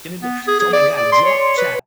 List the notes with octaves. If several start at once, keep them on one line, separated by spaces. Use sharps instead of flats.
B3
G#4
G#4
D5
D5
C6
C#5
B4